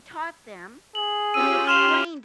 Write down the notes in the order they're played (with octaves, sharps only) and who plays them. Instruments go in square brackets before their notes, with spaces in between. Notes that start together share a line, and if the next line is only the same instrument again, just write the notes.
[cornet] G#4 [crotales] F#7
[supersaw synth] C#4 F4 G4 [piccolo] E6 [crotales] D#7
[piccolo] C6 [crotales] F6 E7 F7